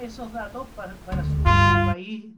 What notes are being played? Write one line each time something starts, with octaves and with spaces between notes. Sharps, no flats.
D2
G2 F4